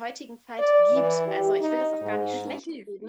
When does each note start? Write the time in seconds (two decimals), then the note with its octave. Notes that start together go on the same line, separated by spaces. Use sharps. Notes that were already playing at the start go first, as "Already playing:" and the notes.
0.59 D5
0.92 E3
1.27 G4
1.60 D#4
2.01 G#2